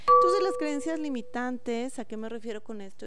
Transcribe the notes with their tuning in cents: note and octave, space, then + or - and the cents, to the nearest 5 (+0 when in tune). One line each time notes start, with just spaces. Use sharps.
B4 +0 D6 -30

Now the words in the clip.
Entonces las creencias limitantes, ¿a qué me refiero con esto?